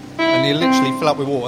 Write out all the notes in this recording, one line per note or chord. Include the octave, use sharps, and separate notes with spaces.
E4
C4